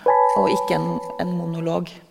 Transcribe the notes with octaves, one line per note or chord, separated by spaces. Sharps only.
B4 C#5 G#5 A5 B5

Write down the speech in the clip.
og ikke en, en monolog.